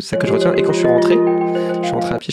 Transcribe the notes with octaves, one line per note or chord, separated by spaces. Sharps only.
F3 G#3 C#5
G4
C#5
G4
F4
D#5
F4
A#4
G5
G5
C5
C5
F5
F5